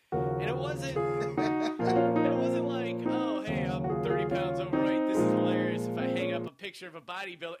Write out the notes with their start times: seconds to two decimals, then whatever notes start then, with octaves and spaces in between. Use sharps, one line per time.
0.12 D#2 C#3 F3 A#3 F#4 A#4
0.96 F4 G#4
1.37 D#4 F#4
1.79 A#2 F3 A#3 F4
1.87 F#4
1.96 C#4 F4
2.07 C#4
2.16 D#4
2.24 C#4
2.35 C4
2.64 C#4
3.05 C4 D#4
3.47 D#2 C#3 F#3 C4
3.68 C#4
3.84 F#4
3.90 F4 G#4
4.05 A#4
4.10 F4 G#4
4.31 C#4 F4
4.73 C4 D#4
5.15 A#2 F3 G#3
5.99 C4
6.19 C#4